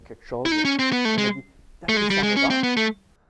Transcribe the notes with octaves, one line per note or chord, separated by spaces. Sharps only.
E4
D#4
C#4
C4
B3
A3
G#3
A3
G#3
G3
G#3
C#4
C4
B3
A3